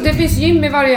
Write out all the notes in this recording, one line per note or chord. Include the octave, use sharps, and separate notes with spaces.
G#2
B2
E2
F2
G2